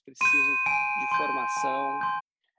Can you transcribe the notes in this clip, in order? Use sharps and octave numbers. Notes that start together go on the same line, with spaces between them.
C6 G6 D#7
G#5 D7
C6 G6
G#5
C6 G6